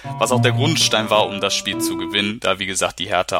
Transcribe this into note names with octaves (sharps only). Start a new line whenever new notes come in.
C#3
A#2
G3
G3
E4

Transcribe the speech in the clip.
was auch der Grundstein war, um das Spiel zu gewinnen, da wie gesagt die Hertha